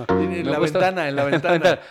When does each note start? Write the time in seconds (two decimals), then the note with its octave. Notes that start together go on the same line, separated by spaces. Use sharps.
0.09 F#2 F4 A#4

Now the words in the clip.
no. Y en Me la gusta- ventana, en la ventana.